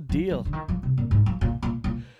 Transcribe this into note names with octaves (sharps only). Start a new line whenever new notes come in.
F3
F3
D3
D#3
F3
C3
A#2
G#2
F3
A#2
A#2
A#2